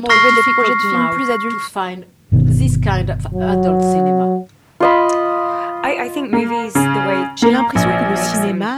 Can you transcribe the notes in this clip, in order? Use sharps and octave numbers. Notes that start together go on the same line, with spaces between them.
C#6 F6 A#6 C7
G1 B2 D#3
F#3
F4 D#5 B5
A#3
C#3
A#3
A#1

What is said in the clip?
trouver des projets de films plus adultes? J'ai l'impression que le cinéma,